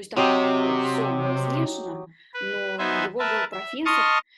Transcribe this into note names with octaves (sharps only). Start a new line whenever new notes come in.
C3 F#3 G4 D#5
B4
B3 D#4 B4 C5 E5 G#5
A#4 B4 E5 A5
E5
D#5 A5 C6 C#6 D#6 F6